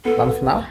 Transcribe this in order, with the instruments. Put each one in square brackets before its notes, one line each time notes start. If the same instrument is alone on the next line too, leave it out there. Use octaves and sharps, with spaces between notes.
[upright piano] B3 [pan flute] A4